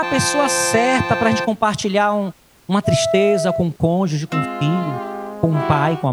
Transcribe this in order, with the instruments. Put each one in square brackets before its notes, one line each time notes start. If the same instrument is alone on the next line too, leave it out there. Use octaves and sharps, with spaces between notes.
[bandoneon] F3 C5 G5 A5
[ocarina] E5
[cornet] G#3 [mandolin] C4 [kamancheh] F4
[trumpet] G4
[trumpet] E4 [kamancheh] F#4 G4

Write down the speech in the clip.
a pessoa certa para a gente compartilhar um, uma tristeza com o cônjuge, com o filho, com o pai, com a